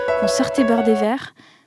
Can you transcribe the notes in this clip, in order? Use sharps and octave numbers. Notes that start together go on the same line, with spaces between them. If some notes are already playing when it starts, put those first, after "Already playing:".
Already playing: B4 C#5
E5
E5
E5
C#5
F#5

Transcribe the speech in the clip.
qu'on sortait boire des verres.